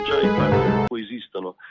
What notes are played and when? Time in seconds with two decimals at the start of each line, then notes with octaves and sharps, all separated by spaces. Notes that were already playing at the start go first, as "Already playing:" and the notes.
Already playing: G#4
0.08 A4
0.22 G#3 B4
0.37 D2
0.51 C2 A4
0.66 G#3